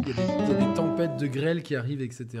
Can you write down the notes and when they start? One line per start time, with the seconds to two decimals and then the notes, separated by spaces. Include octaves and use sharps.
0.17 F#3
0.28 D4
0.39 G#3
0.50 G3
0.61 E4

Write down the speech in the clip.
Il y, a des, il y a des tempêtes de grêle qui arrivent, etc.